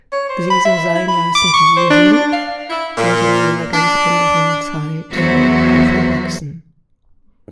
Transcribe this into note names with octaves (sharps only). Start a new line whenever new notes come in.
C#5
C5
B5
E5
E4
B5
D6
C#6
C5
D4
D4
F5
E4
A#2
D4
E2 F#3 B3 F#4 C5 E5